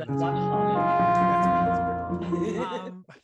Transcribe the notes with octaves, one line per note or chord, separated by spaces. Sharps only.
C#3 G#4
F#1
G#3
D#4 F4
A#1
A#1
F2
A#3
A#3
F3
F4